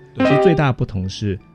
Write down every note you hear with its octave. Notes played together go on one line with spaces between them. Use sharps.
C4
D#5
G4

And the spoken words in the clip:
对其实最大的不同是